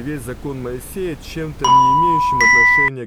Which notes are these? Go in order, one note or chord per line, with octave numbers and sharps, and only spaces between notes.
B5
B6